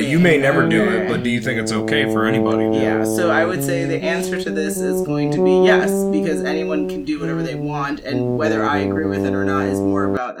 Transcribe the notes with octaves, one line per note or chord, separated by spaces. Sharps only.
C#3
E3
F#3
B2
A2
C#3
F#3
G3
F#3
D3
F#3
G3
F#3
E3
D3
B2
A2
G2
G2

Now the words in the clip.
me. you may never do it, but do you think it's okay for anybody to do Yeah, so I would say the answer to this is going to be yes, because anyone can do whatever they want, and whether I agree with it or not is more about